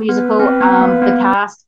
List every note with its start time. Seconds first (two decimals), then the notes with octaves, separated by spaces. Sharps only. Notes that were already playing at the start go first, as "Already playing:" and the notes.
0.09 B3 B4
0.40 C4
0.61 B3
0.76 B3
0.81 A#3
1.02 B3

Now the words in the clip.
musical. Um, the cast